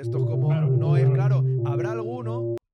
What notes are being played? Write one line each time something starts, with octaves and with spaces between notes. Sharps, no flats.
A#2
C3
A#2
C3
D3
D#3
C3
A#2
D3
C3
A#2
A#2